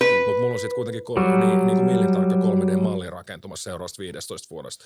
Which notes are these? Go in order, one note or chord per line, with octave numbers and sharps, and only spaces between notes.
B4
F#3 G3